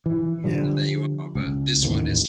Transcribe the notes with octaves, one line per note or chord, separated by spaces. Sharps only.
E3
D3 F3 G3
C#2
A1 D#2 G#2 A#3